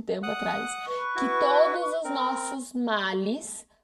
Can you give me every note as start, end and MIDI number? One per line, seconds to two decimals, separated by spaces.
0.23 0.86 78
0.23 0.86 87
0.23 0.86 90
0.87 1.93 71
0.87 1.93 85
1.16 1.74 64
1.16 1.74 66
2.05 2.53 60
2.05 2.53 70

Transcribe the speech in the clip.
tempo atrás, que todos os nossos males